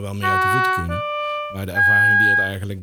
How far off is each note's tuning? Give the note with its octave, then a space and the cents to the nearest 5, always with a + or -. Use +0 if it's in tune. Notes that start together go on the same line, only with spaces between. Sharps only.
F#4 +20
D5 +15
G#5 -25